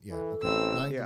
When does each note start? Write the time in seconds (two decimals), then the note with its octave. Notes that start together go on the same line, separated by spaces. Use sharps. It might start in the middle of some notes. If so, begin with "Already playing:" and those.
0.10 E3 A4
0.44 A1 C4 E6